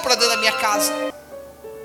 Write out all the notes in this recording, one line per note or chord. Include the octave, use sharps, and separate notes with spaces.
C5 E6 F6
D4 C5 D#5